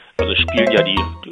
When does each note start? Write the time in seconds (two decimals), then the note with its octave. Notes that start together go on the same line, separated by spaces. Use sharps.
0.19 E2 A#4 C#5
0.39 E2
0.48 E5
0.57 G#3 C#5
0.67 C5 E5
0.77 E3 C5 E5
0.97 E2 A#5 C#6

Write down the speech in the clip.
Also spielen ja die,